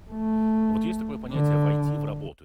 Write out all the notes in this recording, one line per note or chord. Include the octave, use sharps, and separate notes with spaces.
A3
D3